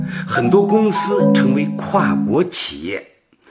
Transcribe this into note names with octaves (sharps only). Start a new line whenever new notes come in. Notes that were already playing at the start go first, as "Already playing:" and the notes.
Already playing: D#3 F#3 B3
F5
F3 G#3 B3 F#5
G#5
B5
B4
D#3 G#3 C#4 C#5
D#3 G#3 C#4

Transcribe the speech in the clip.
很多公司成为跨国企业。